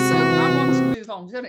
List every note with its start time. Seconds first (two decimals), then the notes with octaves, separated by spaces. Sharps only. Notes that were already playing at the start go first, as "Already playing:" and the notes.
Already playing: C3 G#3 F#4
0.12 E3
0.31 E3
0.50 C3
0.69 C3